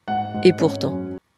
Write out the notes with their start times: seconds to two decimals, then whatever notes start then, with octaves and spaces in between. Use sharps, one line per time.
0.08 G#2 F#5
0.34 G#2
0.59 C#4
0.85 F#2